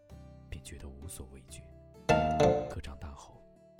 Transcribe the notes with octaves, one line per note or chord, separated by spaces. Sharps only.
D#2 D#3 F5 A5
D3 F3